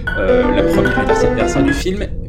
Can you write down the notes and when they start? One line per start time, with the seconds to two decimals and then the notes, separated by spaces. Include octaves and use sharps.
0.07 F#6
0.28 B3
0.43 D4
0.59 E3
0.73 G3
0.85 F#6
0.97 C4
1.09 A4
1.20 B3
1.40 F4
1.55 C#3
1.68 G#6